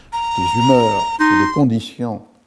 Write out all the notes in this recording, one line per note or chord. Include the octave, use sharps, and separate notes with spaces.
A#5
D#4 C6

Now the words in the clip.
des humeurs ou des conditions